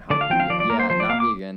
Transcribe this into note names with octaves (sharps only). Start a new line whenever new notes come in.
D3 D5
F5
F3 C4 G5
F5
F3 D5
D5
A#3 A#4
C5
F3 C5
D5
A#3 F5
D6